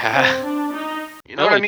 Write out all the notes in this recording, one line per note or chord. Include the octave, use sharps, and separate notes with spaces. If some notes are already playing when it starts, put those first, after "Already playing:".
C4
D4
D#4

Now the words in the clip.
you know no, what I mean?